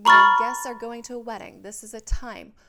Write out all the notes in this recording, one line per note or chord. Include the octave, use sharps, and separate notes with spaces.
A#5 B5 C#6 F6 A6